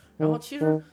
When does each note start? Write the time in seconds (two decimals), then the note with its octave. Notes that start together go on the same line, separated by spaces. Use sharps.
0.20 D#3
0.61 D#3